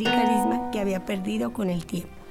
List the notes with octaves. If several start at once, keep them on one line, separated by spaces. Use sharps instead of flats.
B3 A#5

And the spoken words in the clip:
y carisma que había perdido con el tiempo,